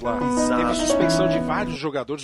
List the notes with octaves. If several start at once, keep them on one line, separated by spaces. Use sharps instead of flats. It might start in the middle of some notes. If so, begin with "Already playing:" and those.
B3 B4
B3 B4
D#4 D#5
E4 E5
D#4 D#5
C#4 C#5
E3 E4
B3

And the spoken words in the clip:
lá. Exato. Teve suspensão de vários jogadores.